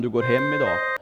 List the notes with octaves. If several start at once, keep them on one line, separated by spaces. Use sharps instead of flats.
C5
D#5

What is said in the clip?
du går hem idag